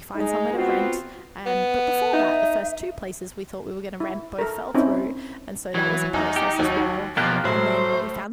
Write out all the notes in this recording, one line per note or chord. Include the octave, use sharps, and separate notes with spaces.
G#3 D#4
B3 C4 F4 F#4
B3
D#4 E5
E4
A4 A#4
C4 C#4 D#4 E4
E3 F#3
E2 D#4
G4
D#2 F#3
B2 F3 A#3 G4 F6 F#6 A6
A2 F#3 C5